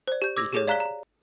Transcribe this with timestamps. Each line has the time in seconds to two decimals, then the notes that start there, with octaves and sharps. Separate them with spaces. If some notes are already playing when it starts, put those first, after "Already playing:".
0.08 C5 D5
0.22 G4 G6
0.36 D6 E6 G#6 A#6
0.53 G4 G#4 C#5
0.67 D5 F5 A#5 F#6 B6 G7
0.80 A#5